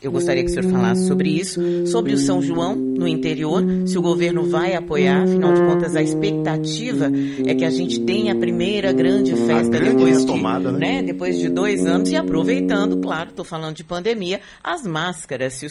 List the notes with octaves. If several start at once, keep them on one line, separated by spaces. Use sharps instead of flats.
F3
F#3
F3
C#3
C3
F#3
F3
F#3
F3
D#3
C#3
C3
A#2
C3
A#2
C3
F#2
F2
F#2
F#2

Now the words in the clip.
Eu gostaria que o senhor falasse sobre isso, sobre o São João no interior, se o governo vai apoiar, afinal de contas a expectativa é que a gente tenha a primeira grande festa grande depois retomada, de, né? depois de dois anos e aproveitando, claro, estou falando de pandemia, as máscaras, se o